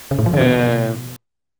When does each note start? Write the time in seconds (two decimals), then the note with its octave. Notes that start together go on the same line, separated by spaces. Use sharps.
0.11 C#3
0.19 A2
0.26 F3
0.33 D3
0.41 B2